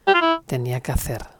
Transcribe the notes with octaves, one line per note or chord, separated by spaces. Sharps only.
G4
F4
E4